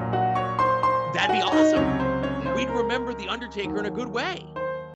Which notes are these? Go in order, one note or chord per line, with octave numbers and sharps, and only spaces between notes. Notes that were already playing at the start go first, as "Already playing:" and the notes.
Already playing: A#1 A#2 F#3
F#4 F#5
C#5 C#6
C5 C6
C5 C6
G#5
F#4 F#5
C#5
D#4 D#5
C#2 C3 F#3 C#4 C#5
C5
C#4 C#5
C5
A#4
D#2 D#3 F#3
C5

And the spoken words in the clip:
That'd be awesome. Yeah. We'd remember The Undertaker in a good way.